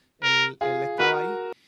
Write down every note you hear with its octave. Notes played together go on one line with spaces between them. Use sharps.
A#4
F4 G#4
F#4 A#4 B4